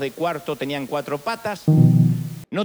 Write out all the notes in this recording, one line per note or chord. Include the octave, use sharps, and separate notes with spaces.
B2 D#3 F3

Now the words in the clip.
de cuarto tenían cuatro patas, no